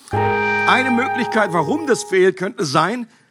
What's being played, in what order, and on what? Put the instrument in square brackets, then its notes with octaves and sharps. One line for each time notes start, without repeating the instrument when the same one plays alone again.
[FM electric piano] G#2 [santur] G#4 A#4 [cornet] G5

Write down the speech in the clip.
Eine Möglichkeit, warum das fehlt, könnte sein,